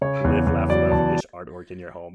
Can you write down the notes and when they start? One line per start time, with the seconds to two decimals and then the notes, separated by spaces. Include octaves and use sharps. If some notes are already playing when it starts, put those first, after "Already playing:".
0.01 C#3 C#5
0.24 E2
0.47 E2
0.69 F#3 D5
0.92 E2 A5